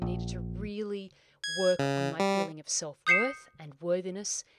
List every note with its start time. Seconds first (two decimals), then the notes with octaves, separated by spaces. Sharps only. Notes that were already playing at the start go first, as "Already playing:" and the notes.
0.02 A#1
1.44 G#6
1.79 C#3
2.20 G3
3.07 D#6 G6 C7 C#7 E7